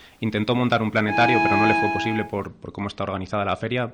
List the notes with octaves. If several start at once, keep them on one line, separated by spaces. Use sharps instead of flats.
E4 G#5